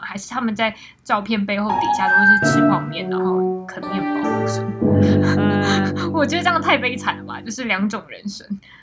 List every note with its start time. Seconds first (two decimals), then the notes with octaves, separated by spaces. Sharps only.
1.69 G#5 A#5
2.07 G6
2.42 D3 A#3 E5
2.98 F#3
3.83 D4 G4 D5
4.23 A2 A4 D5
4.82 G1 G#3